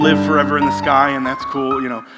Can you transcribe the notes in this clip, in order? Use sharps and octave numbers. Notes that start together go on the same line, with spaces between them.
G2 D3 G3 A5
A#5
A5
C#6
C6
C#6
D6
D#6